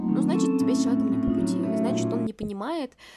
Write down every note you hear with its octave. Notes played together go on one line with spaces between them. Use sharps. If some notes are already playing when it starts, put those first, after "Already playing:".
Already playing: F3 F#3 A3 A#3 C4 D#4
D#3
C4
C#4 A4
A2
A2
A2
F4
D#4
F#3 C#4
A3
A#2